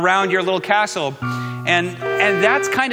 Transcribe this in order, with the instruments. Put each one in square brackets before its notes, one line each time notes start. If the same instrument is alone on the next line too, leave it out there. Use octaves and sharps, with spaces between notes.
[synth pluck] F#4 A#4
[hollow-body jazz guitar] B2 [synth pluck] C#6 D6 F6
[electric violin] G4 [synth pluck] A#4 E5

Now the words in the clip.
around your little castle. And, and that's kind